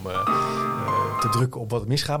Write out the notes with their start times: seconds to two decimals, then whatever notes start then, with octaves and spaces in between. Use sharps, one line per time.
0.15 D6
0.27 C3 D#3 A3 D#6
0.57 D6
0.88 C6
1.19 D#6